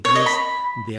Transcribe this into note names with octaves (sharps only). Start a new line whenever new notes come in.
C#5
D#5
B5